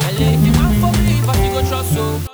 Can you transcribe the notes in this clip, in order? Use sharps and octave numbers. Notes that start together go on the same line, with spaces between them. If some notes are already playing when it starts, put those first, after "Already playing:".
Already playing: D3
D#2 C4
G#3
C2 A#3
G#3
A#2
G#3
A#2
F2 G3
F2
D3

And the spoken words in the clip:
so. Well, if you want for me, but you go trust so.